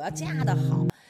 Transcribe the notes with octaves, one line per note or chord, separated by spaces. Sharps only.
D#3
D#3
C3
D#3
F3